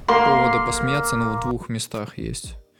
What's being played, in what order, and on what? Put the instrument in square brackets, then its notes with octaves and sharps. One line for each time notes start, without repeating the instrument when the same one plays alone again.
[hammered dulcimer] A#3 C6